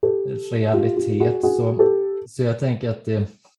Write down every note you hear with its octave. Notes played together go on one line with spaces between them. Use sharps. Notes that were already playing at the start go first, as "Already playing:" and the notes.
G4 A4
F4 G4
F4 G4
F#4 G#4
F#4 G#4
G4 A4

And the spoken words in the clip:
realitet. Så, så jag tänker att det